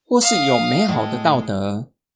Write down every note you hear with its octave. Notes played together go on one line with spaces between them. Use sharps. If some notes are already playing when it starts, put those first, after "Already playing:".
F5 D#6
A2 G#3